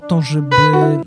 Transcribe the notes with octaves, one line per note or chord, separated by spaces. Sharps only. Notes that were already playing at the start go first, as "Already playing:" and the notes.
Already playing: D4
B4
F#4
E4